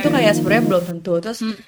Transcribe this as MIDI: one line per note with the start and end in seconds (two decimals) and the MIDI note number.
0.04 0.72 51
0.04 0.72 53
0.04 0.72 58
0.04 0.72 63
0.04 0.72 65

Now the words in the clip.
itu kayak sebenarnya belum tentu terus Hmm.